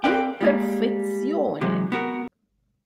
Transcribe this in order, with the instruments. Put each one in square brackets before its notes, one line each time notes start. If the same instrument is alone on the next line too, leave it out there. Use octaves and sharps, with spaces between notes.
[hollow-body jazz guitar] C4 A#4 B4 D5 F5 G5
G3 G#3 A#3
C3 E3 F#3 G#3
B3 F#4 A#4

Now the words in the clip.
imperfezione.